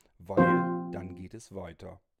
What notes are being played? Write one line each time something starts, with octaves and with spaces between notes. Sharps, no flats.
F3 C4 F4 C5